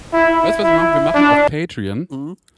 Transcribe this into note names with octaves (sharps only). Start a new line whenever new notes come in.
E4
E4
D4